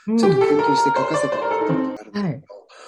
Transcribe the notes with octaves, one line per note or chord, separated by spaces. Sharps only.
G4
A4
A#4
A#4
C5
D5
C5
A#4
A4
D#4
C4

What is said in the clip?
ちょっと研究して書かせてもらったことがあるんだけど、うんはい